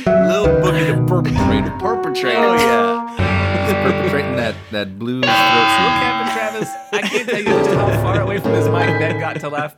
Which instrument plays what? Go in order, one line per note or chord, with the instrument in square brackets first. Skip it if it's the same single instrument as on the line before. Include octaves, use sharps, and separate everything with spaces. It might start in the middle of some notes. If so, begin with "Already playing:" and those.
[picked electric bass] F#3 [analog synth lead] E5
[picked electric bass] C#2 D#3 [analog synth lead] B4
[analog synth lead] B2
[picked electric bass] F1 G2 C3 [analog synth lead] A#5
[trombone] F#4
A#3
[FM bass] F#2 [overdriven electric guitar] D3 G3
[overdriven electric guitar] C#5 G5
[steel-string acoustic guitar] E2 C#3 F3 [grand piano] G4 A4
[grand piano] D1
[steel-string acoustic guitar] A2 D#3 G#4 [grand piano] C#4
[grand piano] G#5 G6 B6